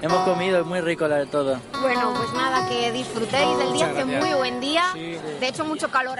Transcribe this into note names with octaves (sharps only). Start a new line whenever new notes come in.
C#3 F#3 F#4
C#4
B3
C#4
E4
F#4
B2 F#3
F#4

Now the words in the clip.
Hemos comido, es muy rico la de todo. Bueno, pues nada, que disfrutéis del día, hace muy buen día. Sí. De hecho, mucho calor.